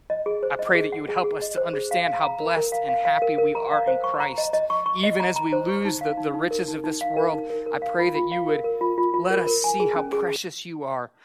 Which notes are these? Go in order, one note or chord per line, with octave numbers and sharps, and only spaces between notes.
D#5
G#4
C5
D#5
G#4
F#5
G#4
G#4
D#5
C5
G#4
F5
F5
A#5
A#4
A#4
F5
F5
F5
A#4
A#4
A#5
F5
C5
C#6
A#5
D#5
D#5
C#6
C#6
D#5
A#5
A#5
C5
C#6
D#4
F5
D#4
D#4
A#4
D#4
D#4
F5
A#4
D#4
A#4
A#4
F5
F4
F4
F5
A#4
A#4
F4
F4
F4
A#4
A#4
G#5
G#4
C#4
G#4